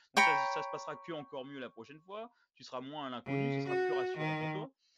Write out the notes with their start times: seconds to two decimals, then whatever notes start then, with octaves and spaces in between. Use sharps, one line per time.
0.17 C#5 G5 A#5 B5
3.26 C#3
3.68 F#4
4.18 D#3